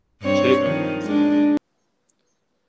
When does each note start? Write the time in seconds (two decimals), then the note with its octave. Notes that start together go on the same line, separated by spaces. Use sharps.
0.21 G2 C4 C#5
0.63 D#3 F3
1.03 G#3 D4